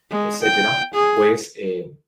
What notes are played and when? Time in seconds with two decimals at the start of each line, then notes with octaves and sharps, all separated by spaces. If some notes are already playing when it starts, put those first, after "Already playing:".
0.10 G#3
0.43 G5
0.94 G#4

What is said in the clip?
etcétera, pues eh,